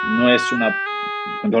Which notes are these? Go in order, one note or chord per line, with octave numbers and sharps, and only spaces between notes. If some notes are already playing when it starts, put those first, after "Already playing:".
Already playing: F#4
F#4
G4
G#4